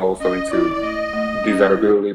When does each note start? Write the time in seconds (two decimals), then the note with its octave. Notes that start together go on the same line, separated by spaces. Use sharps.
0.20 C#4 D#5
0.50 E4 D5
0.73 D5
0.81 A3 D#5
1.13 A3
1.43 C#4
1.75 E4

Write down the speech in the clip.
also into desirability